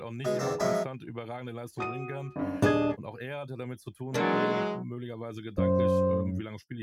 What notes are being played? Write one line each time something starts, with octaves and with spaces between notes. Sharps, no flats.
B2 G#3
E2 D3 D#3 C4
F2 A2 F#3 G#3 C#4 E4
F#4 D#6 D#7
G1 F#2
D#1 D4 G#4 D#5 G#6
E3 F#3 G#3 A#3 D4
F#2 C5